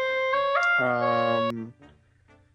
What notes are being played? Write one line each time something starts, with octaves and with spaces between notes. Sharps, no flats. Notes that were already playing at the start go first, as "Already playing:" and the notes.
Already playing: C5
C#5
F5
C#5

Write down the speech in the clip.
Um,